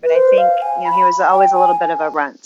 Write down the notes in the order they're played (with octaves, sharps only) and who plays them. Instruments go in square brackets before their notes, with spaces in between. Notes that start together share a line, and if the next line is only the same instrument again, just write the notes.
[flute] B4
C5
F5
G#5
B5
G5
G#5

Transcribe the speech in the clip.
But I think you know he was always a little bit of a runt,